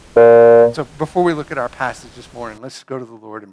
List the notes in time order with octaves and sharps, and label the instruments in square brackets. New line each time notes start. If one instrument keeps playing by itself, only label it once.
[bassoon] A#2